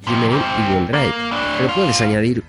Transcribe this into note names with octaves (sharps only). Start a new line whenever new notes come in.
F2 C3
G#2 C4
A#3
A2 D4
G2 F4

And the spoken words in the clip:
Gmail y Google Drive, pero puedes añadir